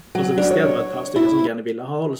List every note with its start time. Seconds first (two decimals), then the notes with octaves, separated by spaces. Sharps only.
0.15 F#3
0.38 D4
0.51 C#5
1.16 E4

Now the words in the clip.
og så visste jeg at det var et par stykker som gjerne ville ha hold,